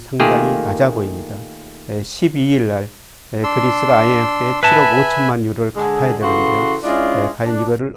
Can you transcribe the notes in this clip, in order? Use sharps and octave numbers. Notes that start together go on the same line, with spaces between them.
D#3 A3 A#3 F4 G4 G#4
D4 C6 E6
B4 E5 G#5 A5 B5
D3 G#3 G#4
C#3 E3 F#4 A4 B4 C6
G#3 C#4 D4 E4 F4
D4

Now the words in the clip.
상당히 낮아 보입니다. 12일 날 그리스가 IMF에 7억 5천만 유로를 갚아야 되는데요. 과연 이거를